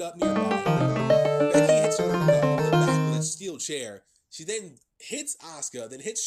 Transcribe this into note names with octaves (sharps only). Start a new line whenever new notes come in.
G2 D#4
A3
G4
D#3 F3
C3
D#4
A2
C3 A3
D3 D#5
A4
D4
D#3 D4
D#5
A4
F3 A4
F3
F4
D#3
D3 D5
D3 C4
D#3 A4
D#3 F4
D#3 C4